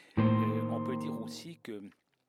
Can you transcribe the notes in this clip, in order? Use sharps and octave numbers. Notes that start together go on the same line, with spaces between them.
A2 D#3 A#3 C5